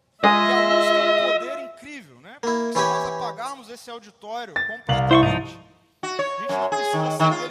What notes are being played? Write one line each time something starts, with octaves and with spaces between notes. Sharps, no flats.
G#3 F4 D#5 E5
A#3 E4
E3 C#4 E4 G4 G#5 B5
A6
C2 F5 F#7
E4 C5 E5 C6 C#6
G#2 F3 D#4
F#4
C#5
F#2
G#4
D#3
D#3
F4